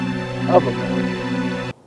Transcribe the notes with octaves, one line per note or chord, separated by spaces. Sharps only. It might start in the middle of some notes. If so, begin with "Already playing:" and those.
Already playing: B2 F#3 C4 A5
B4